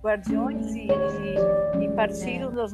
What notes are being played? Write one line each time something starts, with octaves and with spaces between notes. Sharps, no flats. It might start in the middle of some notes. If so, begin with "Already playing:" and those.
A3 C#4
D#3 C#5
F3 G4 D5
F3 G3 G#3 C#4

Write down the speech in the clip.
Guardiões bem e, e, partilham é, das